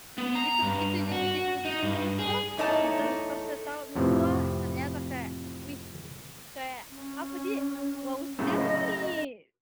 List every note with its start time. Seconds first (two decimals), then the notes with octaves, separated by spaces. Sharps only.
0.18 B3
0.35 A#5
0.62 G2
1.12 F#4
1.65 D#4
1.83 G2
2.19 G#4
2.57 E2 A3 D#4 C#5 A5
3.95 F2 A2 C3 E3 F3
6.89 C#4
8.39 F#2 A2 C#3
8.54 D#5